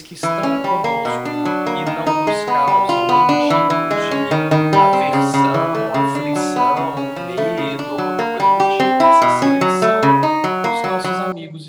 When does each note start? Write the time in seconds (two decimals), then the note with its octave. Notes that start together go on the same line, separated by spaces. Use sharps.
0.23 E3
0.43 C#4
0.64 G3
0.84 A#3
1.05 B2
1.25 D4
1.45 F#3
1.66 A#3
1.86 D#3
2.07 D#4
2.27 G#3
2.47 B3
2.68 G3
2.89 F4
3.09 B3
3.29 D4
3.50 E3
3.70 E3
3.91 G#3
4.11 C#4
4.31 D#3
4.51 D#3
4.73 G3
4.93 C4
5.13 C#3
5.34 C#3
5.54 E3
5.75 A3
5.94 C#3
6.15 D4
6.36 F#3
6.56 B3
6.77 C#3
6.97 C#4
7.16 F3
7.38 A3
7.58 C#3
7.79 D4
7.98 F#3
8.19 A#3
8.40 G3
8.60 G4
8.80 C4
9.00 E4
9.22 B2
9.42 C#4
9.61 F#3
9.82 A3
10.03 C#3
10.23 D#4
10.44 F#3
10.64 A#3
10.84 F#3
11.04 F#3